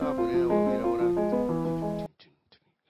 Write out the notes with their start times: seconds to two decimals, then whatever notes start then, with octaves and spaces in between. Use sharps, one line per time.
0.01 C4
0.18 F4
0.34 F3
0.50 G#3
0.66 C4
0.84 F4
1.00 F3
1.16 G#3
1.32 B3
1.49 E3
1.65 E3
1.82 G#3